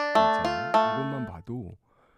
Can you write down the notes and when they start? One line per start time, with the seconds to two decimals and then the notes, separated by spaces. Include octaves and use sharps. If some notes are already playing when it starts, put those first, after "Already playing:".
Already playing: D4
0.15 A3
0.45 F4
0.74 A3